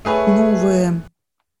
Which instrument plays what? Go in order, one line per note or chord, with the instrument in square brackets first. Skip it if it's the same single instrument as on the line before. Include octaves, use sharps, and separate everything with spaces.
[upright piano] A3 G#4 B4 C#5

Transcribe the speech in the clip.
новые